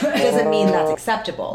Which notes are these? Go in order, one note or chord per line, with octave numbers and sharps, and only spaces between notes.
C#3
D3
D#3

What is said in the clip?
doesn't mean that's acceptable.